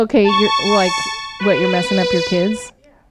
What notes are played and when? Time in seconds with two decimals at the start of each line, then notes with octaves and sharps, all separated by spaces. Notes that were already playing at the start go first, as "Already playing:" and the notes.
0.24 A5 C#6
1.39 B4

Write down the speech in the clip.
Okay, you're like, what, you're messing up your kids?